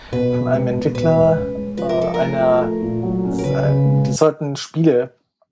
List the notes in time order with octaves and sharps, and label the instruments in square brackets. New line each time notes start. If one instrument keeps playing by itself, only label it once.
[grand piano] B2 [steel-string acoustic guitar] B4
[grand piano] B2
G#3
B2
[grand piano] B2 [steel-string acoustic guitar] B4
[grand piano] G#3
C#4
G#3
[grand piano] F3 [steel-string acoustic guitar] B4
[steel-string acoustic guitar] A#4
[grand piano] F3 [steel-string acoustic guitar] A4
[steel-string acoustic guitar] A#4
[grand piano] A3
F3
A3
A#2
F#3
C#4
[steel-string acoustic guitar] A#4
[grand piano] C#3 [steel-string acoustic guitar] B4
[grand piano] C#3
G#3